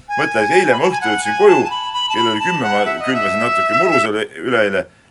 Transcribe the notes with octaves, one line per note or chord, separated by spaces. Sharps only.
G#5
B5
A5
G#5
F#5
G#5
A5
A5
B5
B5
A5
B5
A5
F#5
E5
D#5
E5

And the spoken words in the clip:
mõtle, eile ma õhtul jõudsin koju, kell oli kümme, ma külvasin natuke muru seal üleeile,